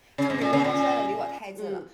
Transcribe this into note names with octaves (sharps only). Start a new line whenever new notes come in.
C#3
G#2
A#2
C#3
A#2